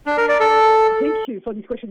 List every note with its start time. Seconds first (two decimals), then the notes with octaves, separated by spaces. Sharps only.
0.06 D4
0.17 A#4
0.29 D5
0.40 A4